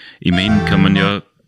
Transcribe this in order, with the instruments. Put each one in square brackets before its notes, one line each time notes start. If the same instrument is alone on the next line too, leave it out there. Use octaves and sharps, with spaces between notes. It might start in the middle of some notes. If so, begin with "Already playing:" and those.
[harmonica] E4 F5
[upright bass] E2 [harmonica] A3 G4
[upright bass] E3 F3
[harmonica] B4 C#5 F5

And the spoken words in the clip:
Immerhin kann man ja